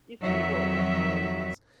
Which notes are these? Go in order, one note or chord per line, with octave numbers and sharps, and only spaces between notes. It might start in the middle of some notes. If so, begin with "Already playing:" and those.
F2 D#3 F#3 E5